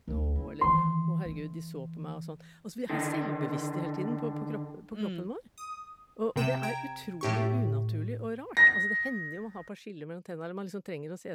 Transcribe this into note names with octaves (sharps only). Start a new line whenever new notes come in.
D2
E4
D#3 E3 C6
E3
D3 D#3
D#6
C3 G5 E7
G5 A#5 G#6 D7
A2 G4 C#6
A#6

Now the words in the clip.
ut nå, eller å herregud, de så på meg og sånn. Altså vi er selvbevisste hele tiden på, på, kropp, på kroppen Mm. vår. Og, og det er utrolig unaturlig og rart. Altså det hender jo man har persille mellom tennene, eller man liksom trenger å se